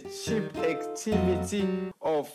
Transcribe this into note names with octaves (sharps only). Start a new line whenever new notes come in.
G4
D#3 G3
D#4 F4 G#4 A4
F2 F#3 A3 B3 D#5
F#3 G3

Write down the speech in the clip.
cheap activity of